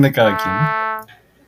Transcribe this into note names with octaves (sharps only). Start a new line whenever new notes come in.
A3